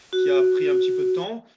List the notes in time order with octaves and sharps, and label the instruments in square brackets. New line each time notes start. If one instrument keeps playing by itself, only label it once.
[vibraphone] F#4